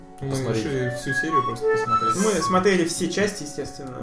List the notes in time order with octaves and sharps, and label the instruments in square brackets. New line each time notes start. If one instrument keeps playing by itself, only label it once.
[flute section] D5
G#6
C#6
A4
E6
C5
C#6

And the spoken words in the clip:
Мы Посмотреть. решили всю серию просто посмотреть. Мы смотрели все части, естественно.